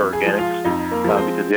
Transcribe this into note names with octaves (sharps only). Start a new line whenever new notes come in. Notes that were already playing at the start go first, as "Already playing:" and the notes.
Already playing: F2
G#4 G#5
F3 G#3
F4 F5
F2 D#4 D#5
A#3 A#4
F3 G#3
C4 C5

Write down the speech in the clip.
organics uh, because you